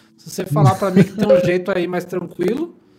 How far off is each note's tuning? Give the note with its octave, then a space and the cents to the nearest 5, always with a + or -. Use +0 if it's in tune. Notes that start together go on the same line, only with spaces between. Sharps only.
C5 +40